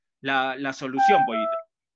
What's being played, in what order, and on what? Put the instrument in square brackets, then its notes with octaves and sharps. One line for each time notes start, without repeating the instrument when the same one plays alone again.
[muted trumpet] G5
E5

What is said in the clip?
la, solución, Pollito.